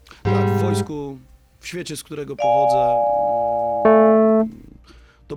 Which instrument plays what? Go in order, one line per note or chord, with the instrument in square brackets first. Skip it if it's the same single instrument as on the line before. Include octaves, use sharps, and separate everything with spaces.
[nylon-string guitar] G#2 G3 G#3
[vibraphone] D5 F5 G#5
[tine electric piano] A3